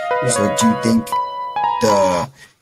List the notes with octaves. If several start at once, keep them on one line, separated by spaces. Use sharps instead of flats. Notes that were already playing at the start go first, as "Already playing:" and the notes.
Already playing: D#5 F5
B4
C#5
B5
B5
G#5
A#5
B5